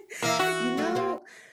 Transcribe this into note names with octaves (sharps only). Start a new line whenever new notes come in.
E3 A#3 D#5 E5
F#4
F#3 G3 A3
A#3 C4 F4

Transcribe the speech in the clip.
You know,